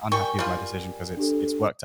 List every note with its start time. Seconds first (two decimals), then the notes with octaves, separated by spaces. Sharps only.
0.12 G3 A#4 G5 G#5 C#6
0.39 G3 F4
1.17 D4 G4 A4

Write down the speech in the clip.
unhappy with my decision because it's it's worked